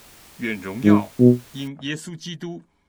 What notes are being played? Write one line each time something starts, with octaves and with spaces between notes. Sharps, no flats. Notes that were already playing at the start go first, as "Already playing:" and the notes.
G#2
B2